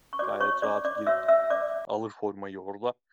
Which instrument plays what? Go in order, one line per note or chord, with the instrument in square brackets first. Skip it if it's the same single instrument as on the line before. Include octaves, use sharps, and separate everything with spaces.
[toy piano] C#6
C#5 D5 D6
F#4
C#5 C#6
D5 D6
D5 D6
F#4 C#5 E5 E6
E5 E6
D5 D6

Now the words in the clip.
Gayet rahat gir, alır formayı orada.